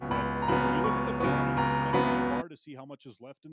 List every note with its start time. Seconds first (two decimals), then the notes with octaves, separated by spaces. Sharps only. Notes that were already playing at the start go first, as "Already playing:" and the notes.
Already playing: C#2 C#3 F#3 B3 C#6
0.11 C#2 B5
0.42 A#5
0.48 C#3 F#3 B3 B5
0.84 C#2 C#6
1.20 C#3 F#3 B3 C#6
1.57 C#2 A#5
1.93 C#3 F#3 B3 B5